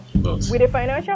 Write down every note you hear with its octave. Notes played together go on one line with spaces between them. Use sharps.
D1 G1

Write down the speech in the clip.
but with a financial